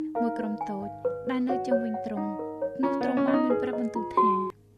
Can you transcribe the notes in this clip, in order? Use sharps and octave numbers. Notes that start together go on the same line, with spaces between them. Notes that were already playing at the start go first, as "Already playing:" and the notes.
Already playing: D#4
A#4 F5
B4
G#5
F5
B4
B4
F#4 C#5
C#5
F#5
D#4 F#5
A#4
C#5
C#4 F4
B3
D#5
C#4
C#4 D#5
D#4
G#4 B4
D#5
F4
F#4